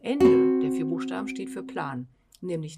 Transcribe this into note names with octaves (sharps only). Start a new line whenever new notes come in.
C4 F#4